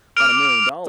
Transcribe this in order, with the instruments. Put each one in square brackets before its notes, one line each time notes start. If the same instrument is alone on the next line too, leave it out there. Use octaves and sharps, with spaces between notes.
[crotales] D6 F6 D7 F7